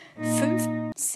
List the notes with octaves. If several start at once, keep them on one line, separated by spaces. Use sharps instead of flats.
A#2 D#4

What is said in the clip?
5